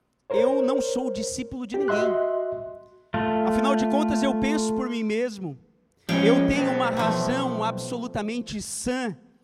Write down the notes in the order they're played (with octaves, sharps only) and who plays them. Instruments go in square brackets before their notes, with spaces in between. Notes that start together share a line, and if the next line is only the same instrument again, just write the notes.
[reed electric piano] A#4 C5 C#5
G4
F#4 D#5 E5 C6 F#6
[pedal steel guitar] A3 F4
[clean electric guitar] F3 G#3 C#4 [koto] G#4 F5 G5
[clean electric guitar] B1 B3 C4
[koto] F3 A3